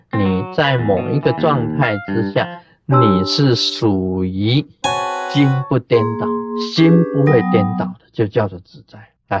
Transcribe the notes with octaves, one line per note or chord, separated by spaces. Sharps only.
C4
F#3
B4
E2
B2
E3
D#2
F5
G2
F3
D4 G4 C#5 A5 C6 E6
C4 F#4 B4 C#5 G#5 A5
A#3 G#4 C6
C#4 D4 G4 G#4 B4
F#3 B3 G5 D#6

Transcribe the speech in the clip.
你在某一个状态之下，你是属于心不颠倒。心不会颠倒的，就叫做自在啊！